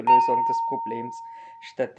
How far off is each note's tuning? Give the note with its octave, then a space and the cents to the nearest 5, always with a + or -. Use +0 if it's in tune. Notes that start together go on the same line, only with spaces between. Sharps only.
A#5 -25